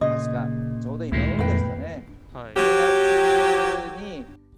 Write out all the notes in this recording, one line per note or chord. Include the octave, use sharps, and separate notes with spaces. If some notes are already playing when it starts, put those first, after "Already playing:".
A#2 C#3 D#5
D2 A#2 D#3 G#3 A3 E4
F2 B4 G5
F#3 G4